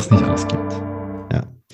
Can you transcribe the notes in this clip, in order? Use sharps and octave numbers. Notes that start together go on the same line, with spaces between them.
C2 G2 A3 D5 D6